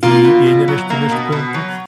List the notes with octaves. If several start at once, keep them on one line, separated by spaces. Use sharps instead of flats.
A#3 F4
B2
B2
F#3
A#3
B2
B2
F#3